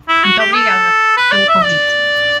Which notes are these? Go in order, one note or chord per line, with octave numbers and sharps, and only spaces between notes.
E4
F#4
G4
A4
B4
D5
E5
D5